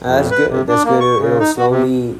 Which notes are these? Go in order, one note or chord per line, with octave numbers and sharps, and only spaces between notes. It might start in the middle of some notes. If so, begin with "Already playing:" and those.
F2
B4
C3
D4
A#3
C#6
C#3
D#4
F#4
C3